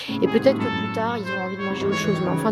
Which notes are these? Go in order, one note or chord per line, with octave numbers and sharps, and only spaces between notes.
A2 C#3
C3 D#3 G#4
G#2 C3
F#2 A2
F#2 A2 A4
C5
G#2 C#5
G#2 C3
E3 G#3
A3
E3 G#3 C#5
E3 G#3
D#3 F#3
C#3 E3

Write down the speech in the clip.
Et peut-être que plus tard, ils auront envie de manger autre chose, mais enfin